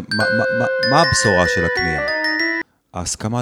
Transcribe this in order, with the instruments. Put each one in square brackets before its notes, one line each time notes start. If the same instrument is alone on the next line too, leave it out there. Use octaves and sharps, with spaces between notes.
[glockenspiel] G6
[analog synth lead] C5 [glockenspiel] F#6
[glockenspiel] A6
A6
A#6
A6
[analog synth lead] B4 [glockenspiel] A#6
[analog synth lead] F#4 [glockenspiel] B6
[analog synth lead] D4
[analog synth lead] D#4 [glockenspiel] A6
[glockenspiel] A#6
[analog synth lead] E4 [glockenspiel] B6